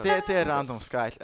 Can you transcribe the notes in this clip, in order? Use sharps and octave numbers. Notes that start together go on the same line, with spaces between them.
G#4